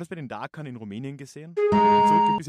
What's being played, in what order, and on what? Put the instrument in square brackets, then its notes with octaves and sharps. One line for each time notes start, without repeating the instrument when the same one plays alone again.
[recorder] G#4
[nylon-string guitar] G#3 [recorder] A#5